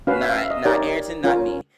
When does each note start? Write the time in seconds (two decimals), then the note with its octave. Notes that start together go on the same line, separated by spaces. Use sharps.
0.07 C#4 F#4 B4 F5
0.21 E5
0.29 F5
0.36 E5
0.50 D#5
0.65 D#4 G4 A#4 C#5 D5
1.24 C#4 F4 A#4 C#5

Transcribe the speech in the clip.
not not Arrington, not me.